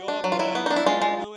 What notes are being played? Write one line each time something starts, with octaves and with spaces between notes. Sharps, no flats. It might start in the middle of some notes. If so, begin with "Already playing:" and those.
Already playing: F#4
D4
F#3
F4
F#3 E4
B3
D4 D#4
E4
G#3 F4
G#3